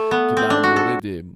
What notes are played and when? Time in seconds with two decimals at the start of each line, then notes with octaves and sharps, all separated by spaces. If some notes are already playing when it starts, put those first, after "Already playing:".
Already playing: A3
0.11 B3
0.37 C4
0.50 D4
0.63 F#4
0.76 A4